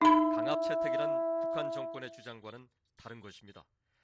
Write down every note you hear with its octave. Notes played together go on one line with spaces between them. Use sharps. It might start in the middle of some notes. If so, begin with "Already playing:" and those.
D#4 E4 B5